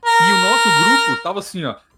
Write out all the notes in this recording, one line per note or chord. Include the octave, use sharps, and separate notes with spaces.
A#4